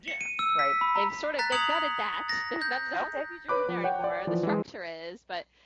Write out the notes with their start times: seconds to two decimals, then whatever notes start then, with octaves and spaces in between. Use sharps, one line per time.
0.08 C#7
0.21 D#7
0.39 E6
0.59 B6
0.81 B5
0.96 A#5
1.39 A#5 F#6 A6 B6
1.52 D#6 G#6 C#7 F7 F#7
2.28 A6 A#6
2.62 G6
3.49 B4 C#5 B5 D6 F#6
3.69 F3
3.84 C#5 F#5 G5
4.04 D5
4.27 E3 F3
4.43 E3 G#3